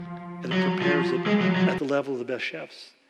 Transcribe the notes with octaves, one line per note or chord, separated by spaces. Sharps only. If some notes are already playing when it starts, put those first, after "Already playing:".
Already playing: F3
F3 F#3
F3 F#3
F3
G#3
F3 F#3
F#3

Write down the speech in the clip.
and it prepares it at the level of the best chefs.